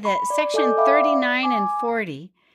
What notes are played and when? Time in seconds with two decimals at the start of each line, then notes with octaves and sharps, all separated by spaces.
0.05 B5 C#6
0.30 D5
0.54 A4 D#5 G#5 D6 G6
0.77 E5 F5 G5 B5 D6
0.92 D5
1.43 G#5 D6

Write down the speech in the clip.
that section 39 and 40,